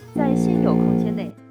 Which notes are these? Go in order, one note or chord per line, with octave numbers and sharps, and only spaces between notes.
A#1